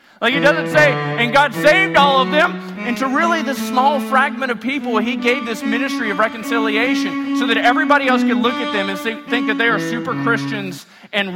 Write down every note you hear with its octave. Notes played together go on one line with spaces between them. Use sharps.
E3
D3
E3
F#3
G#3
A3
A3
B3
D4
C#4
D4
C#4
C#4
C#4
C#4
B3
D4
C#4
E3
C#3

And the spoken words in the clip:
Like it doesn't say, and God saved all of them. And to really this small fragment of people, He gave this ministry of reconciliation so that everybody else could look at them and think that they are super Christians and